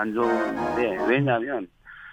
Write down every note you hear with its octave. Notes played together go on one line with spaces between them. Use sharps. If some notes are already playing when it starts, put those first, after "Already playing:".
A3 F4 C5 D#5 F#5
E2 D#3 B3 D#4 F4 G#5
G#3 A#3 D#4 F#4